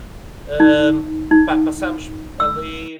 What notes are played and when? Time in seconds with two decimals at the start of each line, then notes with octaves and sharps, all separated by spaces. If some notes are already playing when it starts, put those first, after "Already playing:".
0.60 D#4
1.31 D#4
2.40 E6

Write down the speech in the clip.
ahm, pá, passámos ali,